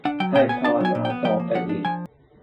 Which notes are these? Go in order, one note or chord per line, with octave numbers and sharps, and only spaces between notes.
D4 F#5
F#3 G5
A#2 G5
B3 G#5
D4 A5
F#3 G#5
A#2
G5
B3
F3 G5
A#3
F3 F#5
D4
F3 G#5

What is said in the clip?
ให้ภาวนาต่อไปอีก